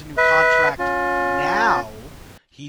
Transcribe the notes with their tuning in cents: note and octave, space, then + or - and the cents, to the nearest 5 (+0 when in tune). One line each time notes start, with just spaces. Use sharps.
B4 +0 E5 -40
C#4 +0 F4 +30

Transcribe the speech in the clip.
a new contract now, he